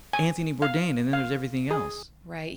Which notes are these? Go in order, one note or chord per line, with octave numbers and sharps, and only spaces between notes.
G#5
F5
F5
G#4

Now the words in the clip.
anthony bourdain and then there's everything else Right.